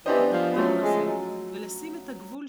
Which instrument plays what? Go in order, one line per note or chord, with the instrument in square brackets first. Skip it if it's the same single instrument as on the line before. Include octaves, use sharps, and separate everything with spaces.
[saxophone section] E3 [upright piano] B3 D4 G4 C5 D#5
[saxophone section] F3
[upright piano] F3 A3 C#4 [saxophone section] F#3
[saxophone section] G#3
[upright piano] F#3